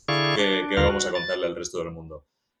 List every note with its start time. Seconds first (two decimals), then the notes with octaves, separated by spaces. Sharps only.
0.08 D3 E4 G#4 D5 F5 C#6
0.39 D4
0.77 D#2 D3 F4 A#4 F5
0.90 F#4
1.15 A6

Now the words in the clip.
¿qué, qué vamos a contarle al resto del mundo?